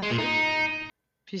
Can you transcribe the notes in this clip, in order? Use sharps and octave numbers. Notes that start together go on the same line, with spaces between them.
G#3
A#2
D#4